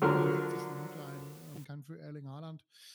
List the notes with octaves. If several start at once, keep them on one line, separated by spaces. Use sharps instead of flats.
D3 F3 F#3 A#4 C6 F6